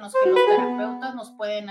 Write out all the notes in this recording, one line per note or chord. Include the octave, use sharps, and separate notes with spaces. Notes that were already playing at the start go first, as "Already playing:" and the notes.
C5
F#4
B4
G#4
B3